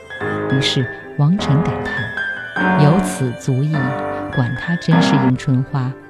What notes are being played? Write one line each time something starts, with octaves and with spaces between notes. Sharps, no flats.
G#6
G#1 G#2 D#3 G#3 A6
G#6
A6
E1 E2 B2 G#3
A6
G#6
G6
F#6
F#1 F#2 D3 F#3 G6
G1 G2 D3 A6
G#6
G#6
A6
C2 C3 E3 G3 A#3 G#6